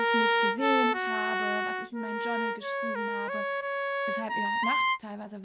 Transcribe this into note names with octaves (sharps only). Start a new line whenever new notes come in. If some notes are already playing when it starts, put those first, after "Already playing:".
Already playing: A#4
A4
F#4
A#4
C#5
A#4
C#5
C#5
A#5
C6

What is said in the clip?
ich mich gesehnt habe, was ich in mein Journal geschrieben habe, weshalb ich auch nachts teilweise